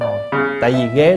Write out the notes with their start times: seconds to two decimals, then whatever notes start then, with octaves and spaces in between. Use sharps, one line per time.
0.01 D5
0.32 C#3
0.74 E5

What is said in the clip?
ngồi. Tại vì ghế